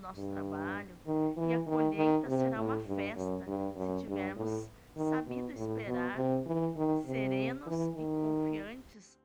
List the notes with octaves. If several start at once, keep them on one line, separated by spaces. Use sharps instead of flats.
G2
D#3
E3
D#3
D#3
C3
A2
G2
F#2
G2
F#2
G2
A2
D#3
B2
A2
B2
C3
E3
D#3
C3
E3
D#3